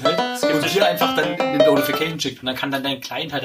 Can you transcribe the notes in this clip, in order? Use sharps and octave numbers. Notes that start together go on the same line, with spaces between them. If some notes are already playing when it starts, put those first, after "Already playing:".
E5
B3
D4
F4
D#5
C4
F3
C4
D#5
D4
A4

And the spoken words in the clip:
hält und dir einfach dann eine Notification schickt und dann kann dann dein Client halt